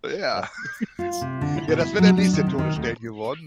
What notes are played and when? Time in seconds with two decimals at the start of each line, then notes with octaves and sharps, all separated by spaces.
0.99 F4
1.21 C3
1.41 D3
1.56 E4
1.68 B2
1.81 E4
1.99 F#3
2.18 D4
2.33 D#3
2.47 C3
2.58 D#3
2.76 D2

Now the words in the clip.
Ja. Ja, das wäre der nächste Todesstern geworden.